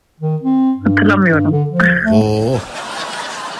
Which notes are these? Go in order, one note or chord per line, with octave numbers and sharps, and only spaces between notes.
D#3
C4
G2
G2
D3
F3
A3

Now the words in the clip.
Hatırlamıyorum. Oo.